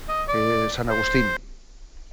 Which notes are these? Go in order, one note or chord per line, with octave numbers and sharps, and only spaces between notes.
D#5
D5
C5